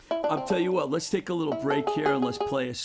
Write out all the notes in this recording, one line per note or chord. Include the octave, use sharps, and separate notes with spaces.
E4
D4
C4
D4
E4
A4
G#4
G#4
G#4
G#4